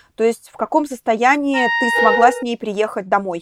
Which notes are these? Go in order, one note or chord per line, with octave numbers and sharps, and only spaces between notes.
A#5
A#4 B4 G#5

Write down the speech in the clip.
То есть в каком состоянии ты смогла с ней приехать домой?